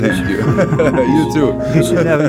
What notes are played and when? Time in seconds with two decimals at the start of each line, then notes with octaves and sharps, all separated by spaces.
0.10 C2 G#6
0.27 A#6
0.43 A#2 F3 G#3 D6
0.76 C2 C6
0.93 A#5
1.09 A#2 F3 G#3 G#5
1.26 G#5
1.42 C2 D#5
1.59 D#5
1.75 A#2 F3 G#3 D#5
1.92 D5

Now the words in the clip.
Thank you. you too. you should have